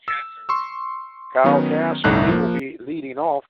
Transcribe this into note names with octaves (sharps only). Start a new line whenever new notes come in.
E6
C6 C#6 E6
D#3 F#3 B3 C#4 D#4
G1 C2 A2 D#4 A5 F#6
F3 A#3